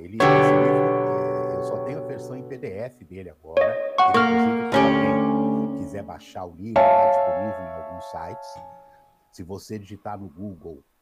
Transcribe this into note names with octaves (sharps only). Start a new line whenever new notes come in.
B2 D3 F#3 B3 G4 C#5
C#5 D#5
F#5 C#6
A#3 C#6 F6
D2 C#4 G4
C#5 E5 F5 G#5 A5